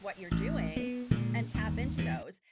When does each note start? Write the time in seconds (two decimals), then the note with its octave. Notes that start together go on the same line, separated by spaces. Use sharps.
0.31 A1
0.76 B3
1.11 A#2 D3 G#3
1.54 G1 D#2
1.98 E2 G2 E3